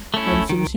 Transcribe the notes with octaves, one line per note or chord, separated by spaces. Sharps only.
A3 C#4 E4
D#3